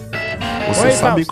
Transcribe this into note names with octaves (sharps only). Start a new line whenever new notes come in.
B1 E5
A#3 C4
B2 G#3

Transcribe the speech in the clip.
Você Oi, sabe Fausto.